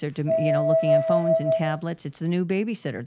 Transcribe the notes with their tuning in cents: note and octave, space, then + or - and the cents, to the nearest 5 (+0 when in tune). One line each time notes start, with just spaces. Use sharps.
E5 -20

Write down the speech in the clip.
They're, you know, looking on phones and tablets. It's the new babysitter.